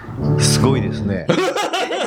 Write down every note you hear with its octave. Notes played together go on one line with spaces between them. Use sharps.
D2 A2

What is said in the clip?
すごいですね。